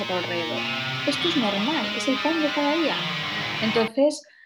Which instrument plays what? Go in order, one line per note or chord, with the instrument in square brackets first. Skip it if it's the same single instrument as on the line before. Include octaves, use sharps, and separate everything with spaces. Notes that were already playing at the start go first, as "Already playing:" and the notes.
Already playing: [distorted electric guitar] A#2
C3
C3
C3
D3
F3
G3
F3
D#3
G3
G#3
G#3
G3
G#3
G3
F3
D#3
D3
G2
G#2
A#2
D3
D#3